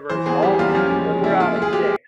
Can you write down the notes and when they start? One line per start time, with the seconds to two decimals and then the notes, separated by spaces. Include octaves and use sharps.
0.10 E3 C5
0.26 E2 G#4
0.42 G3 G4
0.59 E2 F4
0.75 F3 C#4
0.91 G#3
1.07 C#3
1.23 G#3 E4
1.40 G#3 F4
1.56 G#3
1.62 G#4
1.73 G4